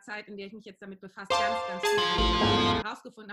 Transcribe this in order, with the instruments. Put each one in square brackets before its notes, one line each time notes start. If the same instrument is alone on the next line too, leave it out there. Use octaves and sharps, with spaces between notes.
[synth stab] C5 F5 A5 [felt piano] C6 D6
[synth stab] G#4 A5 G#6
[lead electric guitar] F3
[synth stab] A1 [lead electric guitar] F3
[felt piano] G1 E2 G#2